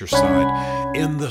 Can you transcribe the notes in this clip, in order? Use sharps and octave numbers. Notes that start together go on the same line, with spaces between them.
C2 C#4 D4 F#5 B5 G#6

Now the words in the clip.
your side in the